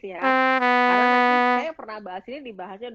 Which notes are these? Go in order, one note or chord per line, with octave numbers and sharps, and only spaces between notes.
C4
B3